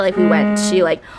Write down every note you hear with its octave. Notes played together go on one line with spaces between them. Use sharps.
G#3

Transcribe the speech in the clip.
Like we went to like